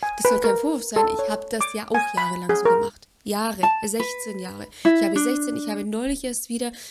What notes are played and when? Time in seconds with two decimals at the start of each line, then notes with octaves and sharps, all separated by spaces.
0.03 G#5
0.25 B4
0.44 A#4
0.96 A4
1.19 C#5
1.61 D6
1.95 G#5
2.17 B5
2.49 G#4
2.65 A#4
3.63 A5
4.00 B4
4.85 E4
5.16 D4